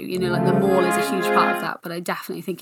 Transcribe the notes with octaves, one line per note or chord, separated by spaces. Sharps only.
D2 C#3 F3 A3
G#3 C#4 F4 G#4
G#3 C4 F4 G#4